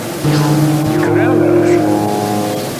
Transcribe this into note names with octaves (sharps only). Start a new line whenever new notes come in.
G#2 D3 D#3
A2 F4
G#2